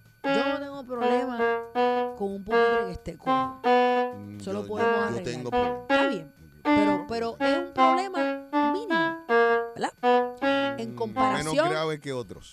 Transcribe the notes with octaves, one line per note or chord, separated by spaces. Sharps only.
C#4
B3
A#3
B3
A#3
C4
B3
A#3
B3
C#4
D4
C#4
C4
C#4
D4
E4
A#3
B3
C#4
C4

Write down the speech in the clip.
Yo no tengo problema con un pupitre que esté cojo. Mm, Solo yo- podemos yo, yo arreglar. tengo problemas. Está bien. pero pero no, pero es un problema mínimo, ¿verdad? Mm, En comparación menos grave que otros.